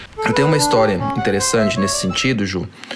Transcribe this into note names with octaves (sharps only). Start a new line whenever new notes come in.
A4
B4
D4
G4
C#4
F#5
C5
E5
C#5
D5
E6